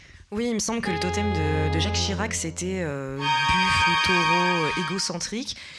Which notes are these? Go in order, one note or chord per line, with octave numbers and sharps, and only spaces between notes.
F2 G#4
A#5 C#6 D#6 G6 G#6 D7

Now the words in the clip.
Oui, il me semble que le totem de, de Jacques Chirac, c'était euh, buffle ou taureau euh, égocentrique.